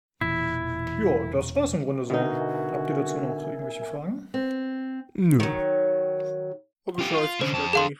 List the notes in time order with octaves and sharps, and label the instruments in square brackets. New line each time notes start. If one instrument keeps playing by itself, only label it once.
[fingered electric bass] E1 A#2 E3 [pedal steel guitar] E4
[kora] B2 D#4 [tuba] D3 [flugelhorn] F#4 [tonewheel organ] A#4 E5 G#5
[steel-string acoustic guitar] C4
[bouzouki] D#3 F#3
[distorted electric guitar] F4 G4
F4
[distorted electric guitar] D3 C#4 [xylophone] C5
[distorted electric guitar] F2 A5
[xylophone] G#4 F5 C6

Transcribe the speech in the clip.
Ja, das war's im Grunde so. Habt ihr dazu noch irgendwelche Fragen? Nö. Habe ich schon alles gestellt, eigentlich